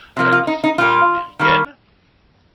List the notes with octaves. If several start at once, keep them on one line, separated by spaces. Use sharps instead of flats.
C3 F3 A#3
F4
D#4
D#4
A#2 G3 A#3 F4
D#3 G3 A#3